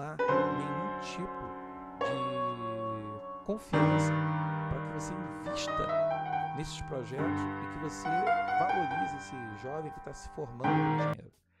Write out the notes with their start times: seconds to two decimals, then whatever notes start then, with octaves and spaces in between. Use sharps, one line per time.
0.19 B4
0.28 F#2 D3 C5
2.01 C#5
3.73 G2 D#3 D5
5.46 D5
5.67 D#5
5.89 E5
6.11 G5
6.26 F#5
6.33 G5
7.18 G2 D3
8.05 F#5
8.27 F5
8.48 F#5
8.69 G5
8.91 G5
10.64 G#2 D#3 G5
10.98 D5